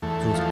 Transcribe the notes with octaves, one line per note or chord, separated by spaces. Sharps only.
E2 A3
F3